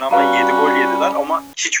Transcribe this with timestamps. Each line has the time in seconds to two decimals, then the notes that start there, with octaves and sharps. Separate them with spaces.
0.11 G3 C#4 F#4 B4 F5 A#5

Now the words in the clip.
rağmen 7 gol yediler ama hiç